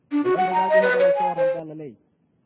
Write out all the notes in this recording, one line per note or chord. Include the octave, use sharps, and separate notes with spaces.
D4
F#4
F#5
A#5
D#5
B4
C#5
G#5
C5